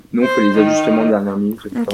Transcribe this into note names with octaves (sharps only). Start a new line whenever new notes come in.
C5
D#3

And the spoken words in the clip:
Nous, on fait les ajustements de dernière minute.